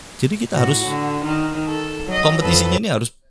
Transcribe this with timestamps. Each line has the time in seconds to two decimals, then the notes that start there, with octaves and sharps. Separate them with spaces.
0.52 A2 F#4
0.86 D3
1.25 D#3
1.67 A4
2.07 F#3 D#5
2.40 F2 A4 B4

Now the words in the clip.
Jadi kita harus kompetisinya ini harus